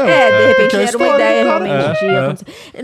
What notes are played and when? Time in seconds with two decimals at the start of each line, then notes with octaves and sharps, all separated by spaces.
0.07 C5
1.00 C#5
1.92 D#5
2.08 F5